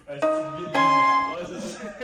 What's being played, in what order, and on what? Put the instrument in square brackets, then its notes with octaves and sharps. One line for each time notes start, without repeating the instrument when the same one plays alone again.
[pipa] D#4
[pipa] C#4 G#5 [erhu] C6